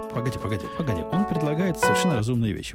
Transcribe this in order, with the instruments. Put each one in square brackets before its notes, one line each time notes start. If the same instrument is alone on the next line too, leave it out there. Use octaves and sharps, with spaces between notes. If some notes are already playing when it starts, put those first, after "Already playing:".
Already playing: [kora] A3 C#4
C#5
C#5
C#5
A3
F#4
A3
A3
[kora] F#3 [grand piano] B4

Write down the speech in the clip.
Погоди, погоди, погоди. Он предлагает совершенно разумные вещи.